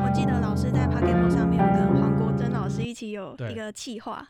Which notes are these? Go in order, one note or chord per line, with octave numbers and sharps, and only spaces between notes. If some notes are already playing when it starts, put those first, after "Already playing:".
Already playing: F1 G3 G4
E2 D3
F1
E2 D3
C#2 F3 F4
C#3 F3
C#2 G3 G4
C#3 F3